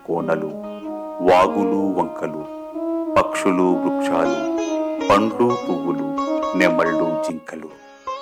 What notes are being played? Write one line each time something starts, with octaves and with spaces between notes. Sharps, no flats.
G3
G#3
D#4
A#3
D#4
E4
D#4
C#4
E4
D#4
C#4
B3
C#4
D#4
D#4
D#4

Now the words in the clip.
కోనలు వాగులు వంకలు పక్షులు వృక్షాలు పండ్లు పువ్వులు నెమళ్ళు జింకలు.